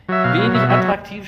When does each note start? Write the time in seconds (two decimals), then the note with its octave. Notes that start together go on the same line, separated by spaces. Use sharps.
0.09 F#3 E5
0.24 B2 F5
0.39 F#3
0.55 B2 E5
0.70 F#3 E5